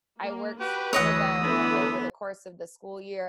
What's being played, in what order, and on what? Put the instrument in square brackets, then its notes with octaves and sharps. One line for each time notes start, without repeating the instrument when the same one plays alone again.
[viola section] A#3
[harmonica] F#4 G4 [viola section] B4
[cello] D2 E3 [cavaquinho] C#5 D#5 F#5 [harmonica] D#6 E6
[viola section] D3 E3 [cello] B3